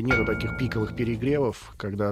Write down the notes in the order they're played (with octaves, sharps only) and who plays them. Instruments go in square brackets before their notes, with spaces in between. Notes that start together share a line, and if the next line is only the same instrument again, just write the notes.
[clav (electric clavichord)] A#1 E2 A2 [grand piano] F6 C#7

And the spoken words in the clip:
нету таких пиковых перегревов, когда